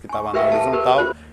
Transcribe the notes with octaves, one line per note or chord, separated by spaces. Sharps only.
G#5 C#6
G4 A#4 B4 E5 F5 G5
A4 A5
G4 A#4 B4
F4 C5